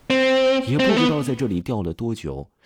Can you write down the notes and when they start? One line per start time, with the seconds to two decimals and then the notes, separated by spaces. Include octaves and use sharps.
0.10 C4
0.79 C4
0.89 A3
0.97 B3